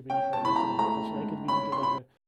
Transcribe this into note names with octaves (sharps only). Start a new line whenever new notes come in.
C#4 G5
A5
E3 B5
A#5
A3 A#5
G#2
C#4 B5
C6
B5